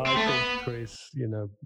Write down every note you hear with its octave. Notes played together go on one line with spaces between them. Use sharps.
C4
A3
B3